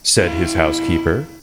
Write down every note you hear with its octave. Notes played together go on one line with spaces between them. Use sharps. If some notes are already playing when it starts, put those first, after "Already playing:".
E4 F5